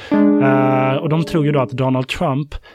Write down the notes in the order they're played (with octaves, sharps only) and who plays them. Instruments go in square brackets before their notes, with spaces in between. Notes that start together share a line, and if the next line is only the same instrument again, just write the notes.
[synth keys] G#3 D4